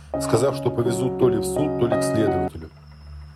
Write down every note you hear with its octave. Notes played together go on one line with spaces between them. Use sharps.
C#3 D#5
C#3
F#3
F#3
C#3 D#5
C#3 D#5
F#3 F#5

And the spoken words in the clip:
сказав, что повезут то ли в суд, то ли к следователю.